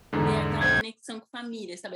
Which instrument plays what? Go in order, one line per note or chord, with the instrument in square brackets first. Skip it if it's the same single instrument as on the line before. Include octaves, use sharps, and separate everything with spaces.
[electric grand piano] E2 G#2 D3
[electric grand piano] B1 C5 G6 [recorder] G#6